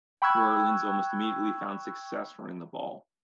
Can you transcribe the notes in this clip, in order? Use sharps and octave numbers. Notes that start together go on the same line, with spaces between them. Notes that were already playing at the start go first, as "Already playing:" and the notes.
G5 B5 C#6 E6 F#6 G#6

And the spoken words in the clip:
New Orleans almost immediately found success running the ball.